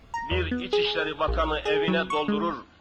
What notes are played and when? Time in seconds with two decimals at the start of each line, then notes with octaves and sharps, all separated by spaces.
0.14 A#5
0.31 E2
0.51 B3
0.73 G#4
1.28 A#1
1.65 G#4
1.88 F#3
2.10 C#6
2.28 G#3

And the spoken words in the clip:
bir İçişleri Bakanı evine doldurur,